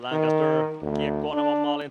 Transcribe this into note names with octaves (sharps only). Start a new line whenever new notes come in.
D#3
D2
D4